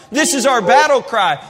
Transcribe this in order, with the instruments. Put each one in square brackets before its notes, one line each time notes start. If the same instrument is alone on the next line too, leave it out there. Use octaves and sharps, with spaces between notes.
[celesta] F4 G#5 G7
G#4 C5 A5